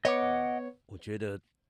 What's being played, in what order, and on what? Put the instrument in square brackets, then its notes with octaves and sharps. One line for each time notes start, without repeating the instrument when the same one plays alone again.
[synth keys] B3 C#5 [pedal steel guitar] D#5 F#5 D6